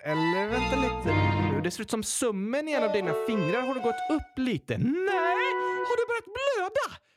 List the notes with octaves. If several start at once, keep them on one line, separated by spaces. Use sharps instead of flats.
A5 B5
B1 A#3 A4 F5 D#6
G2 B2 E3 D#4 F4
D4 D#5
A3 F#4
C5
F#5
F#4 B4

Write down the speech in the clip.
Eller vänta lite nu. Det ser ut som sömmen i en av dina fingrar har gått upp lite. Nej! Har det börjat blöda?